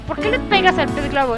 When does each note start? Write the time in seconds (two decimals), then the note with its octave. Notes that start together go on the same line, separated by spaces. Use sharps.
0.17 D4
0.26 A2 C#4
0.51 F#3 B3 F#4
0.77 A2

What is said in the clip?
¿Por qué le pegas al pez globo?